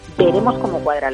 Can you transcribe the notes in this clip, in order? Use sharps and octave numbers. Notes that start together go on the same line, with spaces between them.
C3 D#3 G3 C4